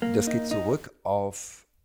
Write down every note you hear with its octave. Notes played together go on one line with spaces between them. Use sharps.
A#3
D#4
D#4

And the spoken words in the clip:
das geht zurück auf